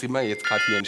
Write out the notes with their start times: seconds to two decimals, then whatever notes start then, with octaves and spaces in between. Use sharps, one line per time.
0.22 C7
0.45 F6 A6 B6 C7 F7
0.57 F6 A6 C7 D#7 F#7